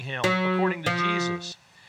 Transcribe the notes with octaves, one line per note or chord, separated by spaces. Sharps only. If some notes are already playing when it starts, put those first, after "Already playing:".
F#3
F3